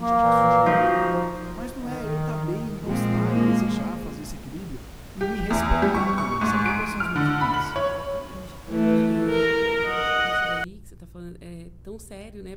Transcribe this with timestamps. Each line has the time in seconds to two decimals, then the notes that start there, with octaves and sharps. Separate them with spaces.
0.02 A#3
0.21 A#2 E3
0.66 F3 D#4 F#4
1.84 D#3
2.84 A#2 F3 G#3 C4
3.27 A#3
5.21 G4
5.50 E2
5.82 G3
5.95 C#6
6.18 C#6
6.41 G#2
6.66 D7
7.00 F6
7.16 D3
7.41 B5
7.54 F#7
7.76 C#5
8.69 E3 A3
9.29 A#4
9.84 D#5 F#5